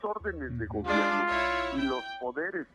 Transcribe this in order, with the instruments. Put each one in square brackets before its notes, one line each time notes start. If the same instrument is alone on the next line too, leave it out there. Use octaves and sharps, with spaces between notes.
[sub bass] D#2
[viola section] G#3 D4 D5 [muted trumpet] F4
[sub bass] B1 [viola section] E4 C#5
[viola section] G5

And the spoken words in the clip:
órdenes de gobierno y los poderes